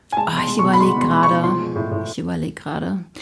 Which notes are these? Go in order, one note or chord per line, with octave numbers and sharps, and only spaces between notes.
G#5
G#3 A5
B2
C6
G#3
C#6
B2
B5
G#3 C6
B2
C6
G#3
B2 C#6
F3 C6
G#3
A2
A2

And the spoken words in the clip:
Oh, ich überlege gerade. Ich überlege gerade.